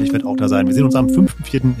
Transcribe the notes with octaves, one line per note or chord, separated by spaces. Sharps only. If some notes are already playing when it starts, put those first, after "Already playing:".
Already playing: C#4
C4